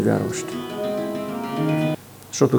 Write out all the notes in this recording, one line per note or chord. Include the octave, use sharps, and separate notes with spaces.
F#4
E4
B3
G#3
C4
E4
C4
A#3
C#3
D#3
B4
B3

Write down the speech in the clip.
вярващи. Защото,